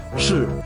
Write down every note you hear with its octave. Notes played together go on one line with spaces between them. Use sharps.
C#2